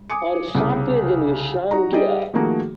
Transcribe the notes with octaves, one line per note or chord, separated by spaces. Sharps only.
G#5 D6 D#6 C#7
C2 C#3 D6 D#6
D#4 F#4 A#5
G3 G4 G#4 D5 D#5
D#3 F3 A3 A#3 F#4 G#4